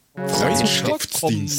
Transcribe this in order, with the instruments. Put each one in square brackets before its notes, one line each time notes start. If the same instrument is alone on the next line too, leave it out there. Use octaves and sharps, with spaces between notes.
[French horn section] C#3 [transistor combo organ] F#3